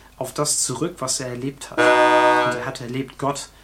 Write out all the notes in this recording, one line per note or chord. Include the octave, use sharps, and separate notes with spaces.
B2 D#4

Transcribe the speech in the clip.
auf das zurück, was er erlebt hat. Und er hat erlebt, Gott